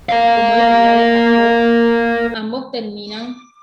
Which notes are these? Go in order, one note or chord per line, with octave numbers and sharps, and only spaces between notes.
A#4 F5